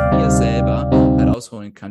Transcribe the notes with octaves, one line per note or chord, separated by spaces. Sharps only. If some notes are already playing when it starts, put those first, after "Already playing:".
Already playing: D2 C3 G3 C4 D5 F5 G5
D2 C3 G3 C4 D#4
D2 C3 G3 C4 D#4